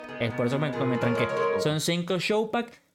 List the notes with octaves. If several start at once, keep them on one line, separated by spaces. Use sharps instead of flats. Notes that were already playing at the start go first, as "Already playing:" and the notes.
Already playing: B3 D#4
G#3
B2
G#3
A#2 G#4 B4
F3
A#4 C#5
G#3
A#4 C#5
G#3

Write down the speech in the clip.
Es por eso me, me tranqué. Show Son cinco show pack.